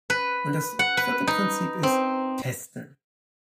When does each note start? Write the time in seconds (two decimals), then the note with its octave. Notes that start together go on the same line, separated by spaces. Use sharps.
0.10 B4
0.79 F#5
0.97 B4
1.27 D#4
1.83 C4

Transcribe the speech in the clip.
Und das vierte Prinzip ist testen.